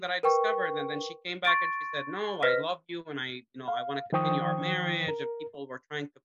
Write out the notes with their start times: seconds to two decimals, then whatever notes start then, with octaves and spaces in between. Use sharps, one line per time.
0.23 A#4 B4 G5 C#6
1.45 C6 C#6 A6 D7
2.43 B4 C5 D#5 F6 A#6 B6
3.68 F5
4.13 D#3 F3 C5 G5 C#6 D#6
5.08 A#4